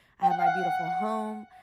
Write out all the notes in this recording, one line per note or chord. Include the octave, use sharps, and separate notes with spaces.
G5
F#5
F5
F#5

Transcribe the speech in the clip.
I have my beautiful home,